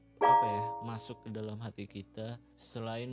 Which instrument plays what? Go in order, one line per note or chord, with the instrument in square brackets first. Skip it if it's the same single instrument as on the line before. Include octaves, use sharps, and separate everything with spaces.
[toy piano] E4 G#4 D5 F5 A#5 D6